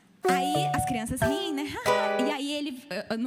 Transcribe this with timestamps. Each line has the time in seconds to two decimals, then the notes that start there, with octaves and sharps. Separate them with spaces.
0.25 F#3 F#4 F#5
0.55 D3 D5
1.22 G4 E5 A5 G6
1.86 G#3 G4 B4 D5